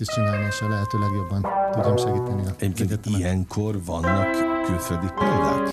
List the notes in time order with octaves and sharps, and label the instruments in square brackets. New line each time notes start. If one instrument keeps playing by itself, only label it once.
[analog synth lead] D#5
C5
G3
B2
[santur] C4 E5 [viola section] E4
[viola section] G3 G#4 [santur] C#4 C6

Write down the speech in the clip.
is csinálni, és a lehető legjobban tudjam segíteni a Egyébként ilyenkor vannak külföldi példák